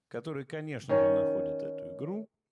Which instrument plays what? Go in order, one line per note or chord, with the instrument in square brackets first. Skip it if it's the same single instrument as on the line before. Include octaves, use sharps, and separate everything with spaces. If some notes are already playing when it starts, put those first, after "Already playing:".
[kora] D#3 C#4 C#5